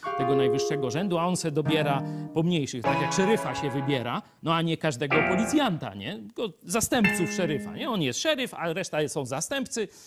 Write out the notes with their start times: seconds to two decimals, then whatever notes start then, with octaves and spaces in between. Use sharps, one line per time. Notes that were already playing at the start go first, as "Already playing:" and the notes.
0.03 G4 F5 C#6 F#6
0.19 F4 G4 G#4
1.65 D#3 G3 A#3 D4
2.84 C#3 E3 C#5 B5 D#7
5.10 A#1 E2 F3 G4 E5 F5
7.04 G#3 A6 C7 E7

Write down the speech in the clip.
tego najwyższego rzędu, a on se dobiera pomniejszych, tak jak szeryfa się wybiera, no a nie każdego policjanta, nie? Tylko zastępców szeryfa, nie? On jest szeryf, a reszta są zastępcy